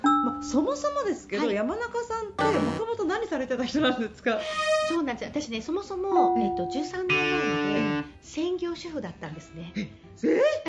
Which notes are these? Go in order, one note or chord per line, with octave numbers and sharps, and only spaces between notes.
D4 E6
F#2 D#3 D4 G4
E3
D#5
F4 F#5
D3 D#7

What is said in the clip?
まあ、そもそもですけど、山中さんってもともと何されてた人なんですか、そうなんです。私ねそもそも、えっと、13年前まで専業主婦だったんですね、え